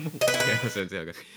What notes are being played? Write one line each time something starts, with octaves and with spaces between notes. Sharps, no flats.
D#5
B4
E4
B4